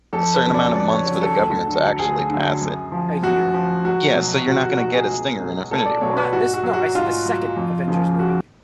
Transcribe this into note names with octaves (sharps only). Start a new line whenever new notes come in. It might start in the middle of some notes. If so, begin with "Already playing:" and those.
F2 A4
B4
C#3 F#3
D5
F2 D5
C#5
C#3 F#3 C#5
A4
D2
D3 F#3
D2 G#4
D3 F#3
F#2
F3
F#2 F#4
F3
C#2 F#4
B2 F#3
C#2 F#4
F#4
B2 F#3 F#4
G#4
C#2
B2 F#3
C#2 A4
D5
B2 F#3 C#5
B4
G#2 F#4
F#4
F#3
F#4
G#2 F4
F#3
F2
C#3 F3
F#4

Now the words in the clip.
a certain amount of months It's for the government year. to actually pass it. a year. Yeah, so you're not going to get a stinger in Infinity War. Not in this. No, I said the second Avengers movie.